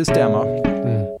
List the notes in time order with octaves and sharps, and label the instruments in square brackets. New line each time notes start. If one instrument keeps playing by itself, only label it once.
[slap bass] B2 D3 [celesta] G#4 C#5 E5
[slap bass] G3 C#4